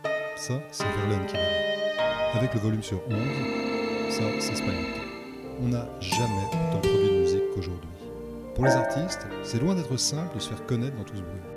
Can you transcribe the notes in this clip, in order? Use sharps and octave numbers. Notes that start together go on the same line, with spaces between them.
A4 D#5
G3 G#3
D#5
A#2
D2 A#3 C4 E4 A5 E6 C7 C#7
A5
E3
G4
E4 C5 C#5 D#5 E5 G5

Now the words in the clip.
Ça, c'est Verlaine qui l'a dit. Avec le volume sur 11, ça, c'est Spinal. On n'a jamais autant produit de musique qu'aujourd'hui. Pour les artistes, c'est loin d'être simple de se faire connaître dans tout ce bruit.